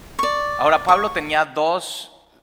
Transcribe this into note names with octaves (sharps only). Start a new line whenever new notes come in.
D5 C#6
C#6